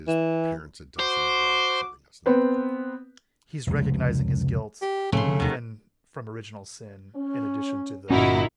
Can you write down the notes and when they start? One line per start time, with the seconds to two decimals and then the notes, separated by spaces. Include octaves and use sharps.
0.07 E3
1.00 F#4 C5 D6
2.26 B3 C4 B4
3.67 F1 C#2
4.82 G4
5.12 F1 A2 C#3 A3 C6
5.26 D3
5.40 D#2 B2 D#3
7.14 C#4
8.10 G1 A#2 C#4 D#4 E4 F#4